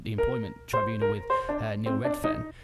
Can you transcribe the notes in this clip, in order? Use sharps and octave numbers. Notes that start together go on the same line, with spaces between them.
A#4
C5
A#4
C5
D4
C4
D4
D#4